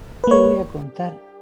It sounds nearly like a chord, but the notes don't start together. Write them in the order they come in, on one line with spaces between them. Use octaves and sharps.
B4 A#3 C#5